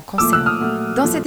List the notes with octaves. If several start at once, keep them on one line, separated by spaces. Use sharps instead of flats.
A#2 F3 A3 D6 E6
E6 F#6
D#6 F6
A#2 F#3 A3
A2 F3 A3